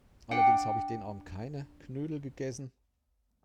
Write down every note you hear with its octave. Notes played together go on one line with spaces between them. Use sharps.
D4 F#5 G5